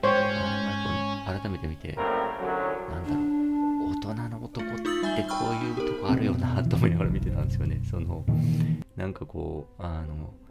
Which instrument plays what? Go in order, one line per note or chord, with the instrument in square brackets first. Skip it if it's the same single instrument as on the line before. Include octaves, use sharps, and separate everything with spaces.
[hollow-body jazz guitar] G#2 G5 [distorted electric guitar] C#4 [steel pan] C5 C#5
[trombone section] F#2 A2 G3 A#3 C4 A#4
C2 F#2 D3 F#3
[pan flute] D4
[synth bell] A3 F4
D#4 F4 D#6 E6 A6 F#7
G3 E5 G#5 G6 G7
G5 B5 C#6 E6 F6
B3 D#4
G4 A#4
[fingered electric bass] B2 B3 C4
E3
F#1 B1
A#2 D#3 E3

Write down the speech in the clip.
あれもやっぱ改めて見て、なんだろう、大人の男ってこういうとこあるよなと思いながら見てたんですよね。その、なんかこう、あの、